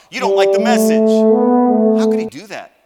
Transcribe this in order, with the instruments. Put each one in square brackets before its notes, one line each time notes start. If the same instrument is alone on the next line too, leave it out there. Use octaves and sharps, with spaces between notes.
[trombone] G3
A3
B3
A3